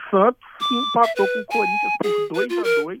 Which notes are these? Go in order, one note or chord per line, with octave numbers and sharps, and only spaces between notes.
D6
E5
B4
G#5
G#4
B4
F4
A#4